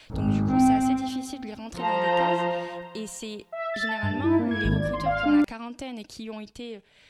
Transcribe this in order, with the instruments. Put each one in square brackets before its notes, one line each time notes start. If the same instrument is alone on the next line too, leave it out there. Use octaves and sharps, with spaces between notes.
[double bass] G#1
C4
[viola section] F3 C5 A#5 [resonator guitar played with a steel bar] A4 A5
[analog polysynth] E5
A6
A5
G2
E4
A#3
G#6
G#1
D5
C6
F5
D4